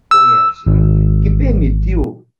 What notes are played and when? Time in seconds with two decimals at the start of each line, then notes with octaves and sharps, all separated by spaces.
0.11 E6
0.67 G#1